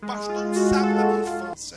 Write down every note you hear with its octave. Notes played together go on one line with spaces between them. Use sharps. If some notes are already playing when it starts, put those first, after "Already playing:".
G#3
F4
F4
F#4
A4
F4